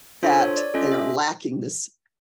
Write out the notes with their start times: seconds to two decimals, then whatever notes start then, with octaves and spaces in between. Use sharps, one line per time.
0.23 D4 F4 A4 C5
0.40 C#5
0.57 D5
0.74 C#4 F4 A4 D#5
0.92 E5